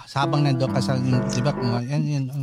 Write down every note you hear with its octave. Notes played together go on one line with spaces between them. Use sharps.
E3
G2
G1
G3